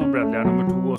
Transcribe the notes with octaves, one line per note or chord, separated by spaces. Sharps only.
C#4
A3
F#3
F#3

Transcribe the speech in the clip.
og Bradley er nummer to, og